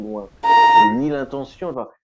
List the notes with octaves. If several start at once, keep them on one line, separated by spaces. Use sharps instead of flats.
A#5